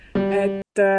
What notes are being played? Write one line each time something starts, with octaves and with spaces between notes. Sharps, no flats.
G3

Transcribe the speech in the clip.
et